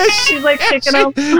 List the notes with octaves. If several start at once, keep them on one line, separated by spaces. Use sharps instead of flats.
G#4
B4
C#5
D#5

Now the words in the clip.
She's like kicking she, him.